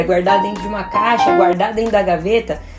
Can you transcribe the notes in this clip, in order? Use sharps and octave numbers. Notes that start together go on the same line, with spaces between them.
A#5
C6
G5
F4